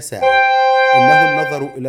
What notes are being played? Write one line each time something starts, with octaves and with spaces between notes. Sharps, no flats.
C5 G5